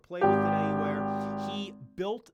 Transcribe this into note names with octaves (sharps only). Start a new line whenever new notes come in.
G#1 G4